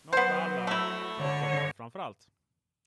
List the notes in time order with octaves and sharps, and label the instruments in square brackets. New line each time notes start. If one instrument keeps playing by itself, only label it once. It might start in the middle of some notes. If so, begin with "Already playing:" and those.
[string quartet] F#3 [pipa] B3 C5
[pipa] A3 E4
[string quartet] D3 C#5